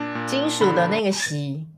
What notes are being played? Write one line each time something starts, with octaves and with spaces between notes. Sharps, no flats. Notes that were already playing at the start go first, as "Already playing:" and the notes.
Already playing: A#2 D4
A#2
D3 B5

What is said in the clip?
金属的那个席。